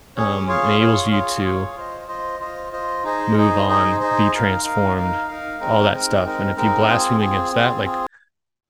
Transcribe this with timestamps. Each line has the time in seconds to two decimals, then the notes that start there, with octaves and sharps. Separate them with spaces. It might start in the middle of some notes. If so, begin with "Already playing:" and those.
0.16 C#4 G#4 C#5
0.47 F4 G#4 C#5 F5
0.80 F4 G#4 C#5 F5
1.12 F4 G#4 C#5 F5
1.44 F4 G#4 C#5 F5
1.76 F4 C5 D#5
2.07 F4 C5 D#5
2.40 F4 C5 D#5
2.72 F4 C5 D#5
3.04 D#4 G#4 C5 D#5
3.37 D#4 G#4 C5 D#5
3.68 D#4 G#4 C5 D#5
4.00 D#4 G#4 C5 D#5
4.32 D#4 A#4 F5
4.64 D#4 A#4 F5
4.96 D#4 A#4 F5
5.28 D#4 A#4 F5
5.60 G#3 C4 D#4 A#4
5.92 G#3 C4 D#4 A#4
6.24 G#3 C4 D#4 A#4
6.56 G#3 C4 D#4 A#4
6.89 C4 F4 G#4
7.20 C4 F4 G#4
7.52 C4 F4 G#4
7.84 C4 F4 G#4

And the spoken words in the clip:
um enables you to move on be transformed all that stuff. And if you blaspheme against that like